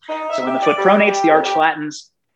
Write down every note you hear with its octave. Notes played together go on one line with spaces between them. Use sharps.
D#4
E5
G4
D5
G3
G4
F2
G4